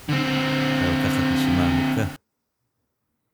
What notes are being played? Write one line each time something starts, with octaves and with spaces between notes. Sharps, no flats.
D3 C4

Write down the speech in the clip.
אפשר לקחת נשימה עמוקה.